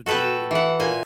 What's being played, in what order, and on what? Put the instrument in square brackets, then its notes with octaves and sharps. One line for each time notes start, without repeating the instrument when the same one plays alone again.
[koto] F#4 A4 B4 G5 A5
E3 F#5
A#2 G#5